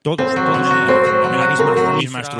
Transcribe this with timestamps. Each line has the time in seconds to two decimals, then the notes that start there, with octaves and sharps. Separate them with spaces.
0.18 C4 C5
0.36 F#3
0.54 F#3
0.71 F#4
0.88 C4 C5
1.06 F#3
1.24 F#3
1.42 F#4
1.59 C4 A#4
1.76 F#3